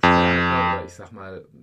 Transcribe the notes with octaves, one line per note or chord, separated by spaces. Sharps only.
F2